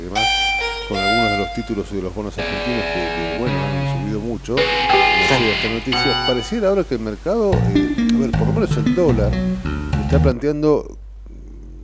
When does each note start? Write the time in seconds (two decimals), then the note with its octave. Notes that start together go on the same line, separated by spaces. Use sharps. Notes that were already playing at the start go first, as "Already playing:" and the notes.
0.16 G5
0.61 A#4
0.94 F5
2.39 G#4 D5
3.46 C#3
4.58 C4 F#4 G#4 B4
4.90 G#2 F4 G4 G5
5.93 B2 F#5 G5
7.52 A#1
7.75 D4
7.98 A#3
8.33 G#1
8.71 D3
8.86 B3
9.08 B1
9.33 F#3
9.65 D2
9.93 C#2
10.12 D#2